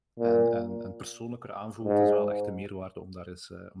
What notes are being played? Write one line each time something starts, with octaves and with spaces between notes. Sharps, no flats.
A#2
G#2